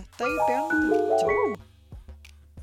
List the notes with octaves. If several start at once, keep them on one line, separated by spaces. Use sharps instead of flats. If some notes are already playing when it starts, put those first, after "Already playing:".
B4 D6 F6 D#7
D#5 G#5 A#5
D#4 F#6
F#4 G#4 A4 F5
A4 C#5 E5 F#5 G5
G#4 C#6 B6 C#7